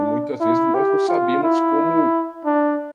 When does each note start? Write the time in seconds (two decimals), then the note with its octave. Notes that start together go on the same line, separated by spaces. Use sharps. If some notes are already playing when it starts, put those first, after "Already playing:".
Already playing: D4
0.41 E4
0.74 G4
1.09 F4
1.43 E4
2.45 D4